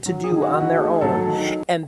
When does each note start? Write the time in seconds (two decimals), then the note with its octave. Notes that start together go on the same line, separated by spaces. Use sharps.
0.06 F#3
0.24 G#4
0.30 D#3
0.42 F#4
0.54 D#3
0.60 F#4
0.77 A3 G#4
1.01 F#3 A4
1.26 D#3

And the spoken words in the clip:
to do on their own. And